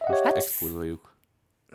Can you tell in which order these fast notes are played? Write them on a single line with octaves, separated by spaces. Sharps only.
E5 D#5 F#5 G4 C#5